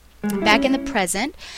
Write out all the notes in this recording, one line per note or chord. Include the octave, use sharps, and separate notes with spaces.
G#3
G3
E4
C#4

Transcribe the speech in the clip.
Back in the present,